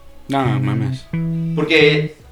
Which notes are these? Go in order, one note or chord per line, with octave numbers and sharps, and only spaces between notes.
C3
E3
D#3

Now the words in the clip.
No, mames. Porque